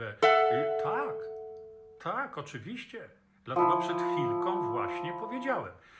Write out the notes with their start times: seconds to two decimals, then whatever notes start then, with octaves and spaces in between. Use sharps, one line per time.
0.22 A4 E5 F#5
3.56 F3 E4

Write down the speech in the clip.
E, tak, tak, oczywiście. Dlatego przed chwilką właśnie powiedziałem